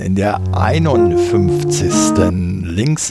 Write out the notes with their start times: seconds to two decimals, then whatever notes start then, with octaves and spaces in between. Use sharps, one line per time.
0.31 F#2
0.93 F4
1.34 D3
1.90 A3 D#4